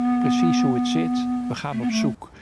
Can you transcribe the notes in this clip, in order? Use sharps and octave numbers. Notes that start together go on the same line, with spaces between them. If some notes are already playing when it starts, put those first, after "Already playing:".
Already playing: B3
A3
B3
A3